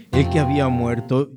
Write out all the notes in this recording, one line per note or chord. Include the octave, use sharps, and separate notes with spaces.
F2 C3 F3 A3 C4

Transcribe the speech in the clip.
el que había muerto